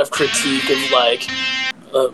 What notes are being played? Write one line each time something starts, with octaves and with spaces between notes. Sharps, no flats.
F#3
A3
A#3
C4
C#4
C4
C#4
C4
C4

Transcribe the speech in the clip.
of critique of like uh,